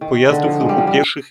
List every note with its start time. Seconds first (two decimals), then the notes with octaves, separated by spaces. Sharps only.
0.01 D#3
0.30 D3
0.44 F3
0.60 G#3
0.69 G3
0.78 F3
0.87 G3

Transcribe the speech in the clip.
pojazdów, ruchu pieszych.